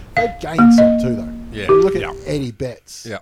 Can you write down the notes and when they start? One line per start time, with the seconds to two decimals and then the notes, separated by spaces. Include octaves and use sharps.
0.17 F5
0.59 A#3
0.78 D#5
1.69 G4